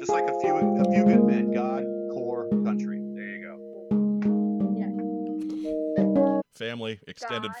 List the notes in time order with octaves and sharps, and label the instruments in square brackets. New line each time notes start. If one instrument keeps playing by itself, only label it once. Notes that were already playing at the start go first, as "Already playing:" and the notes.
Already playing: [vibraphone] F4
[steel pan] G#4 [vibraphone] C5 F5
[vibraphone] F4 [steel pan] G4
[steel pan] G#3
[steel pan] G3 [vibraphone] C5
[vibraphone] F5
[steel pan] G#3
G#3
[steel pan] A#3 [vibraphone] F4
[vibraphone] A#4 D#5
F4
A#4 D#5
[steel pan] G#3 [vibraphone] F4
[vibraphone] A#4 D#5
F4
A#4 D#5
[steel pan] G#3 [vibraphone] A#3
[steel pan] G#3 [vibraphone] D#4 A#4 F5
[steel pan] G3 [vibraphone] A#3
[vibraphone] D#4 A#4 F5
D#4
A#4 D#5
[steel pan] G3 [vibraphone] D#4
[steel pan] C#4